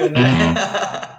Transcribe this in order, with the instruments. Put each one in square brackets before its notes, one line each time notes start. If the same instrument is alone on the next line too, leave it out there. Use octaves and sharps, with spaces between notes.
[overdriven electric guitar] B2
C3
E2